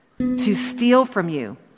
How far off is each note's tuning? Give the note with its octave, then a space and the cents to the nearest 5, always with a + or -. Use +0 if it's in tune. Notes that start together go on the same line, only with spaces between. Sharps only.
B3 +30